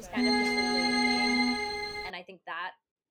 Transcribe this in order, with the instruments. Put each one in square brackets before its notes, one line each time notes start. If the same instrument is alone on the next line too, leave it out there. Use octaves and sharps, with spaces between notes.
[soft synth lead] B3 [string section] G#4 C7